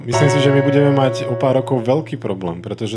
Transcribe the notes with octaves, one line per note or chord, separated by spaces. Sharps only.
A#2 F#4 C#5 E5 A#5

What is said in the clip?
myslím si, že my budeme mať o pár rokov veľký problém, pretože